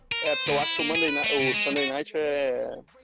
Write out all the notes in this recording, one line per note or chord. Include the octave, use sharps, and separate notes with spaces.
A#4
C5
D2
E4
A#3
G#4
B4
A3
C#3
G#3
F#4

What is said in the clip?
É, porque eu acho que o, Monday Night, o Sunday Night é,